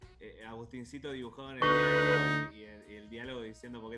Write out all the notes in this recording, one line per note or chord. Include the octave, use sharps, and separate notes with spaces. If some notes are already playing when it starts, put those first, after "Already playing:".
D2 D3 D#4 B4 C#6